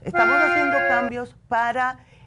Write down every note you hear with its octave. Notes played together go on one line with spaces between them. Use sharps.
F4 F5 G5 F6
C#5